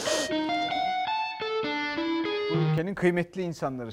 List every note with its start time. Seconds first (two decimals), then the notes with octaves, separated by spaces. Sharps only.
0.07 D#5
0.32 D#4
0.49 F5
0.71 F#5
1.08 A5
1.42 A4
1.64 D4
1.98 E4
2.25 G#4
2.54 D#3